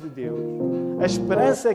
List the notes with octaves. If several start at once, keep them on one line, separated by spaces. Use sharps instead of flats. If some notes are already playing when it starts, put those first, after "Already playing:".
D#3 A#3 F4
C3 F3 C4
C2 A#2 F3
D#3 A#3 D#4 G#4